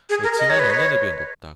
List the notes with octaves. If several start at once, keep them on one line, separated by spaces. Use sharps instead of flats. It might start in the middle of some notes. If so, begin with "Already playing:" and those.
G#4
A#4
D#5
C#5
B4
C#5